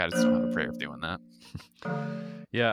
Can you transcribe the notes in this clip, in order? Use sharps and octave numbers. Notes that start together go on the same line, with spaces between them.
F3 A#3 D4 C5
D3 F3 A3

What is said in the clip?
I just don't have a prayer of doing that. yeah,